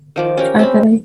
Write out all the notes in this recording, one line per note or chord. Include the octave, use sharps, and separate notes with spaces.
D#3 F3 D5
C#4 G4 A#4
C4 C#4 B5